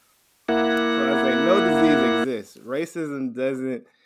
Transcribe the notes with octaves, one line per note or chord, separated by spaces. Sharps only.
A#3 E4 F#5